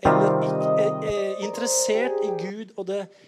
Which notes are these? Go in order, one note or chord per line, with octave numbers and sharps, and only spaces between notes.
C3 D#3 G3 C4 F4 C5
D5
D#5
D#5
D#5
D#5
D5
A#4
C5
G4
G#4
G4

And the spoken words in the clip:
eller eh, eh, interessert i Gud og det